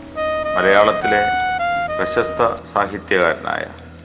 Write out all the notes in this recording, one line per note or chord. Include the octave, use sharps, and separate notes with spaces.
D#5
D#5
F#5
F5
D#5